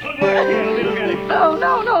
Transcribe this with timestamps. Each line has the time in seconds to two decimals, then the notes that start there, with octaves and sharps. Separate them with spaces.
0.21 G3 D5
0.43 C5
0.52 A3
0.62 A4
0.82 G3 A4
0.94 G4
1.04 F4
1.13 G3 G4